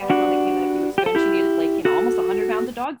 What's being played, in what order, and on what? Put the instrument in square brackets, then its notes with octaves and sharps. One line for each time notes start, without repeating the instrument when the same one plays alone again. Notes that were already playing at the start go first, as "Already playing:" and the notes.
Already playing: [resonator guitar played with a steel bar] G3 B3
[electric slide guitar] D4 F#4
G4
A4
E4 G4
F#4 A4